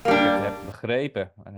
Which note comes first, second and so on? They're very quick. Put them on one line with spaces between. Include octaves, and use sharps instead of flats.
A#3 G3 D4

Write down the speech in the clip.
ik het heb begrepen,